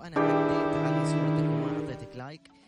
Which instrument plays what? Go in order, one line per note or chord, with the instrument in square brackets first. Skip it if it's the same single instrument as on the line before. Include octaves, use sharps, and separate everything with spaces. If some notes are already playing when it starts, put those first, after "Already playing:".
[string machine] D#3 [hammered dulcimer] G3 G5 D6 [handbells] D4 G#4 B4 [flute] E4